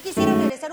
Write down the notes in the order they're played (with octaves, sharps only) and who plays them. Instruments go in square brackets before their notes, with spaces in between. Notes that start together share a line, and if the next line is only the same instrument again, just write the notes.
[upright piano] F#2 D#3 G#3 C#4 [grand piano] A3